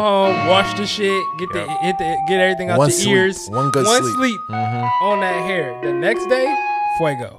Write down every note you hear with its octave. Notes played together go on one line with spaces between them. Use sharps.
A2 F#3 D#4 F#4 F5
C#6
D6
G5
G5
E5
F4
A5
D#6
F#5
B5
D#5
F#4
F4
F#4
G#5